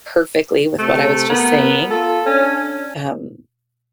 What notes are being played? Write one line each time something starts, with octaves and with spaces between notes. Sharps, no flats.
C3 A3
B3 A#4
F4 A4
C#4 D4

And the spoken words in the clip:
perfectly with what I was just saying. Um,